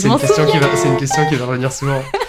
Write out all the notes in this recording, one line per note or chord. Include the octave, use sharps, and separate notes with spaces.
C#5 D#5
F#3 A3 F4
A#4 G5